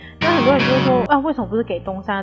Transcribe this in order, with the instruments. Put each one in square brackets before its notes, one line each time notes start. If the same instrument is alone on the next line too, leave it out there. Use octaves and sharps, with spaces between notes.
[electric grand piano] G#2 [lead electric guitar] D#3
[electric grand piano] F#3
[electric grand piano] G#2 [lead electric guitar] C#3
[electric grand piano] F#3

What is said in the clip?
那很多人就会说，啊，为什么不是给东山？